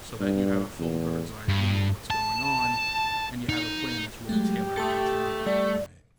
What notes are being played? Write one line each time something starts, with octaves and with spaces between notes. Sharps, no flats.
G2
E2
G2
A5
D#4
F#3 G#3 A3 G4
A3 A4 A5 C6 D#6
G3 A3 D5